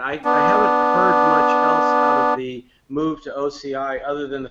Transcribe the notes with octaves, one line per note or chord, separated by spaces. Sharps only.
B3 D4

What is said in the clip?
I, I haven't heard much else out of the move to OCI other than the